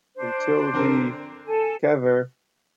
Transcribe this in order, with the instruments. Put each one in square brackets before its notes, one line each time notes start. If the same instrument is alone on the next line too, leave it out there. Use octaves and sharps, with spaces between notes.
[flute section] D4 C5
[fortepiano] D3 C4 A#4
[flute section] A4 G#5